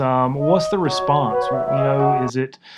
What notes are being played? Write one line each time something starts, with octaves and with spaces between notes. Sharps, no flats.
D#5
F#3 F#4 C#5
B4
C#5
E5
E5
G#3 G#4 D#5
F#3 F#4